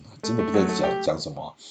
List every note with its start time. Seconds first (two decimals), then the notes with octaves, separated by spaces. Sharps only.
0.23 A3
0.39 A3
0.54 F#3
0.68 A3
0.84 G4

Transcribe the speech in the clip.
真的不知道讲讲什么，